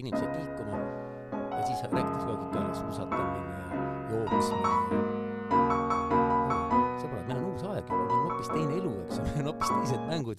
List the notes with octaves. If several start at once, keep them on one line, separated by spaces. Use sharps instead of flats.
C#2 C#3 G#3 B3 D#5
B2 G#3 C#4
B2 G#3 C#4 G#5
F#5
F#5
G#5
F#2 C#3 F3 G#3
F#2 C#3 F3 G#3
C#2 C#3 F#3 C#6
C#2 C#3 F#3
A#5
G#2 F#3 A#3 B5
A#5
C#6
B5
G#2 F#3 A#3
D#2 C#3 F#3 A#3 B5
C#6
C#6
D#2 C#3 F#3 A#3 B5
B5
C#6
B2 F#3 B3 B5
B2 F#3 B3
B2 F#3 A#3 C#4 B5
B5
C#6
B2 F#3 A#3 C#4 C#6
A#2 G#3 C#4
C#6
A#2 G#3 C#4 B5
G#5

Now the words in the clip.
inimesed liikuma ja siis räägitakse kogu aeg ikka jälle suusatamine ja jooksmine ja oo, sõbrad, meil on uus aeg juba, meil on hoopis teine elu, eks ju, meil on hoopis teised mängud